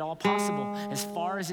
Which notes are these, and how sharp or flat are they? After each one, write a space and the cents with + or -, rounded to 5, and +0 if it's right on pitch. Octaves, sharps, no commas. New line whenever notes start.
G#3 -25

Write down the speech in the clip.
all possible, as far as